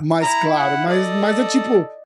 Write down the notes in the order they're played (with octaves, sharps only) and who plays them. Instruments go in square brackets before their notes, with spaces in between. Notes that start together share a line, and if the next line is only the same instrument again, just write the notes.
[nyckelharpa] E4 [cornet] A#5
[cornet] F#5
[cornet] A4 [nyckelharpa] D5 D#5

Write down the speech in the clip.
mais claro, mas, mas é tipo.